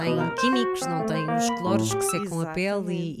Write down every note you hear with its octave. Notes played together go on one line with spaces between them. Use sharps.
B2
A#4
C5
F#4
C4
A3
C5
A#3
B5
A2
G4
E6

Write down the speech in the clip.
tem químicos, não tem os cloros que secam a pele Exatamente.